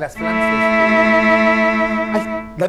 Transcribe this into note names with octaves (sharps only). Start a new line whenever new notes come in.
A3 E4